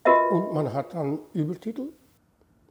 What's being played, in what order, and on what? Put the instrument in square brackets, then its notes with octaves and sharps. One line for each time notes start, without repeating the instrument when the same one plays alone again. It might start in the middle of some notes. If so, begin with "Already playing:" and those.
[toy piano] F4 F#4 A#4 B4 D#5 E5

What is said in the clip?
und man hat dann Übertitel.